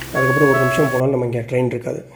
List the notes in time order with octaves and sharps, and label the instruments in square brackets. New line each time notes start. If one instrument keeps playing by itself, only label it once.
[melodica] C#5
E5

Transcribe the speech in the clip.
அதுக்கப்புறம் ஒரு நிமிஷம் போனாலும் நம்ம இங்கே ட்ரெயின் இருக்காது.